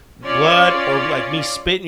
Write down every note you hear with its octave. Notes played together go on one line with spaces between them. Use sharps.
C#4 F4 C#5 D5 C6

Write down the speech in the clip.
blood or like me spitting